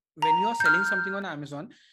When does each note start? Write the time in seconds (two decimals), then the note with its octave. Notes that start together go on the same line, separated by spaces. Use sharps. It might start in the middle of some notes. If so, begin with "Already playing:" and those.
0.22 A#5
0.60 G6
0.66 F6